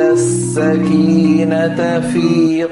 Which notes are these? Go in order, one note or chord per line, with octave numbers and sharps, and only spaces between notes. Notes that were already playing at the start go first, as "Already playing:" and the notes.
Already playing: D#4 F4
B2
F#3
C4
F#3 D4 E4
F#3
D4
F#3 D#4
F#3
B2 D4
C4
D#3
B3
D#3
B3
E4
D#3 D#4